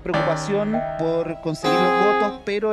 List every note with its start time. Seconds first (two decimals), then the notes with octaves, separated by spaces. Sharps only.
0.14 D#2 C#4 D5
0.73 D#5 E5 G5
1.64 E3 C4 G#4 C5 F#5 G#5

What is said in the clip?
preocupación por conseguir los votos, pero